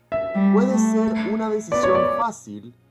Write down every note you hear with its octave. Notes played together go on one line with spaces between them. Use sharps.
E5
G3
A3
B3 D5
C#5
D5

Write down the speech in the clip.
puede ser una decisión fácil